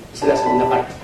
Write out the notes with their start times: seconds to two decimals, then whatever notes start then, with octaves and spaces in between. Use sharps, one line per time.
0.21 G3 A5
0.46 B5
0.58 G3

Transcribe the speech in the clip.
Esa es la segunda parte.